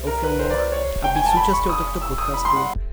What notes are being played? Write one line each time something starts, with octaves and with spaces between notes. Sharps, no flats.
A#4
B4
C5
D5
C#5
G5
G#5
A5
B5
C#6
D#6
E6
D#6
B5
C6
F#5